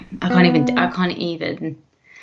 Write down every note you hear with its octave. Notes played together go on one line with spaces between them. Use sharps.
B3